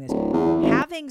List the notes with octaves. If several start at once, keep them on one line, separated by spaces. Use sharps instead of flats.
D1
E2
G#1